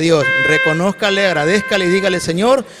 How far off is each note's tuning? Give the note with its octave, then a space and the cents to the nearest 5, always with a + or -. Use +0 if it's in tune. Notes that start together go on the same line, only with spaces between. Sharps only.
C5 +15
C5 -5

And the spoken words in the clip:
Dios, reconózcale, agradezcale y dígale, Señor,